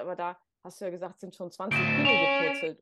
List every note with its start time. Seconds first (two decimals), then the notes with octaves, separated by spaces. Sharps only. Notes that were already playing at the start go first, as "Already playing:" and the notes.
1.71 D2 A2 D7 E7
2.05 C#4 D7 F7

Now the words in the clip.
aber da hast du ja gesagt, sind schon 20 Kilo gepurzelt,